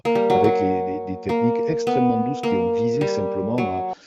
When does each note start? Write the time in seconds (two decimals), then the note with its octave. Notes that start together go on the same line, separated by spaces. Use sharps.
0.05 A#3
0.15 G3
0.30 F#3
0.44 F#3
1.29 A#3
1.87 B3
2.43 A#3
3.01 G3
3.58 F#3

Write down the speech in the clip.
avec les, des techniques extrêmement douces qui ont visé simplement à